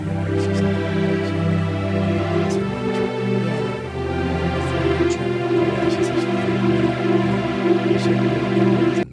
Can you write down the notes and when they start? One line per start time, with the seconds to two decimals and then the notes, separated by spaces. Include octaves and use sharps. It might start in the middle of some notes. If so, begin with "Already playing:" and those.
Already playing: G2 E3 G3
0.17 G4
0.50 E4
1.14 G2 E3 G3
1.79 F4
2.11 G4
2.43 B2 G3 A4
3.71 E2 C3 F3 G4
4.04 F4
4.36 E4
5.00 B2 G3 F4
5.32 E4